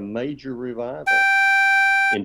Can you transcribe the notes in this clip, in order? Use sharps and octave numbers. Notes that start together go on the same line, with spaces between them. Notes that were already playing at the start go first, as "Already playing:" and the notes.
G5